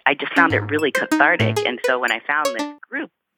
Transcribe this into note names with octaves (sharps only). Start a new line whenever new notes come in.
C#4
G#2
E7
C5
D#4
A2
G#4
B4
D7
C#5
D4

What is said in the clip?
I just found it really cathartic. And so when I found this group,